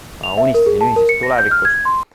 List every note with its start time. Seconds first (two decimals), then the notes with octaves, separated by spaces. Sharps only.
0.23 F7
0.37 E5
0.54 A#4
0.66 G#4
0.81 A5
0.96 A#4
1.09 C#7
1.23 A#6
1.38 G6
1.51 F6
1.65 G#6
1.85 C6